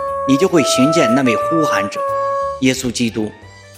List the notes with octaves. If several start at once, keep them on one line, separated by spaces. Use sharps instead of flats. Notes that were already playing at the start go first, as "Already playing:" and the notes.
Already playing: C#5
E5
D5
C#5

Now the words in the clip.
你就会寻见那位呼喊者，耶稣基督。